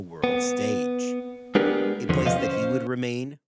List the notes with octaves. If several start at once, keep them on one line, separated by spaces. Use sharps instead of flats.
B3
G#3 B3 D4 G4 A#4
E2 D3 F3
C3 F3 B3 D#5 F5
C#4 C5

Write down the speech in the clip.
world stage. a place that he would remain